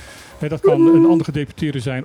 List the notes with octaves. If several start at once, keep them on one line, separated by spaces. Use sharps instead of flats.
G4
B4
E4